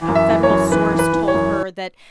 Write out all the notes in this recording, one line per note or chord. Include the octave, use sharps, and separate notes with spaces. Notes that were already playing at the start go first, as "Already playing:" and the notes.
Already playing: E3
F#2
E5
E3
C#5
F#2
E3 B4
E3
B4
E3
C#5
F#2